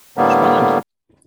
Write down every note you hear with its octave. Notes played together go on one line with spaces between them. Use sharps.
A2 D3 G3 A#3 B3